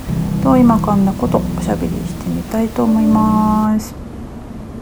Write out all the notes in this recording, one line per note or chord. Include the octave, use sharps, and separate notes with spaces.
D#1 C2 E3
B1 E2
D4
B1